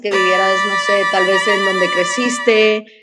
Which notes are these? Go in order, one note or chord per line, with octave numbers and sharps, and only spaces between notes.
D5 B5